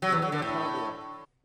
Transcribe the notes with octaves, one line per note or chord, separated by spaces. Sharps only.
F#3
E2
F#3
D3
A2